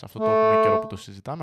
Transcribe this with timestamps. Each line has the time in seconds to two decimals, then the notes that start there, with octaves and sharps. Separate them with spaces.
0.18 A3